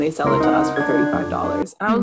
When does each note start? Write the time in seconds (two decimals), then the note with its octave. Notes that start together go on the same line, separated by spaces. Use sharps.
0.24 C#2 C4 E4 A#4 C6
0.40 D#4 F#5
0.76 D4 G#6
1.13 F2
1.44 D4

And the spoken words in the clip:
they sell it to us for $35. And I was mm-hmm.